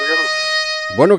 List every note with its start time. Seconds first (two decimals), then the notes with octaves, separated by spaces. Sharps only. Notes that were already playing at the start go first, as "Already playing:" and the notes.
Already playing: D#5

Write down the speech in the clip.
Ricardo. Bueno,